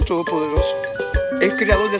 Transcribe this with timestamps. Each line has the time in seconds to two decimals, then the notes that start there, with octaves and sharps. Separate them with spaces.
0.18 C6
0.32 A5
0.57 C#5
0.96 F#6
1.16 C#5
1.32 C4
1.51 A6
1.69 C6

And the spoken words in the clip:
todopoderoso. Es creador del